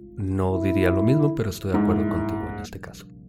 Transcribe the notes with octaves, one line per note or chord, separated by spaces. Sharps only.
E4
G#2 E4